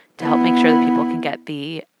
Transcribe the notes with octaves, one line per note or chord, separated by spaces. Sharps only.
B3 E4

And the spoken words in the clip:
to help make sure that people can get the